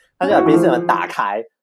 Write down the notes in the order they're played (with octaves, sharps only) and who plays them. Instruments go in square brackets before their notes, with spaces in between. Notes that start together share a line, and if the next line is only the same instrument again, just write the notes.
[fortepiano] C#4
E4
F#4
E3
F3